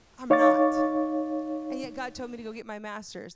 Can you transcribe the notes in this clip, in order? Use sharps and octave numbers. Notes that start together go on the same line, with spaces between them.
D#4 C#5 F5 C#6 D6 A6